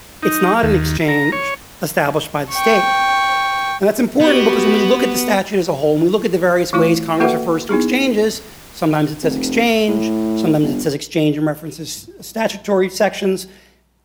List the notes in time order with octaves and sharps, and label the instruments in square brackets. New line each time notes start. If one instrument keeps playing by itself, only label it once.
[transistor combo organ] D#4
D#2
A#5
C#5
[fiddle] G5 C#6
[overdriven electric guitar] B3 [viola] F#4 G4
[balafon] E3 A3 E4 F4 D6
A#3 F#4 A4 B4 E5 F#5
B3 D#4 E4 G#4
[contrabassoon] F1
A2
G1